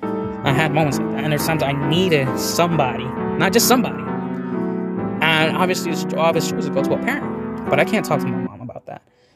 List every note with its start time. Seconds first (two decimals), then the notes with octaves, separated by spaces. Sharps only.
0.03 A2 G3 D#4 A4
0.47 E3 G3 C4 F#4
0.92 A2 E3 A3 D#4
1.37 E2 C3 D#3
1.82 G3 B3 E4 B4
2.26 A2 G3 D#4 A4 C5
2.72 E2 B2 A3
3.17 B2 F#3 A3
3.62 F#2 D#3 A3
4.06 C3 F#3 B3
4.51 B2 F#3 A3 E4
4.96 A2 E3 G3 C4 E4
5.41 C3 F#3 A3 E4
5.86 D#3 F#3 B3
6.31 D#3 F#3 C4
6.77 E3 G3 C4 E4
7.21 E2 B2 A3
7.66 G3 B3 F#4
8.11 B2 F#3 C4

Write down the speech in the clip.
I had moments like that, and there's times I needed somebody, not just somebody. And obviously, it's obvious choice to go to a parent, but I can't talk to my mom about that,